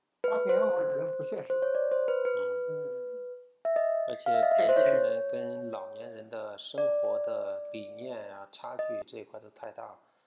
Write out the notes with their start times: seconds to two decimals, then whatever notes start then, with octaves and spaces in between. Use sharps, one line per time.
0.24 B4
0.49 C5
1.50 C5
1.62 C#5
1.75 D5
1.91 C5
2.08 B4
2.25 B4
3.65 E5
3.76 D#5
4.26 F5
4.34 E5
4.43 D#5
4.51 E5
4.69 C5
4.76 C#5
6.78 D5
8.79 D#5